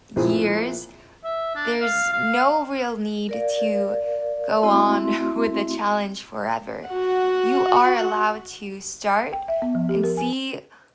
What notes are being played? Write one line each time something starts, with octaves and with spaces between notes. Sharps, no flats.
A#1 E3 C4 E4 F4 G#4
E5
D4
F5
F5
A#4 D5 F5
A3 C4 E4 F#4 E5 C6
F#4 F#5
G5
E5
B3
F3
G4
A#4
G#5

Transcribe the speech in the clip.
years, there's no real need to go on with the challenge forever. You are allowed to start and see